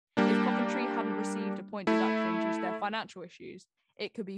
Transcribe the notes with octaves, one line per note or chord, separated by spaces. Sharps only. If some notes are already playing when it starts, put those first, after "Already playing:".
G3 A#3 D4
A3 E4